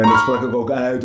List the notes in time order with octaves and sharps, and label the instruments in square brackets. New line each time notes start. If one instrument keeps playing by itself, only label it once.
[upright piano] A#5
C#6
B5
F6